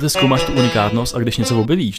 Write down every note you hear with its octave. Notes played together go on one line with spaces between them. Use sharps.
F#3
E3
E3
C4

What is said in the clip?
ty zkoumáš tu unikátnost a když něco objevíš,